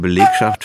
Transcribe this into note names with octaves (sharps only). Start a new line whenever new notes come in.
G5
F#5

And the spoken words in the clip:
Belegschaft